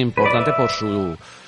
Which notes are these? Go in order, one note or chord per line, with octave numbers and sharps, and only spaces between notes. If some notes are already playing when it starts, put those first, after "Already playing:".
B4
D5
E5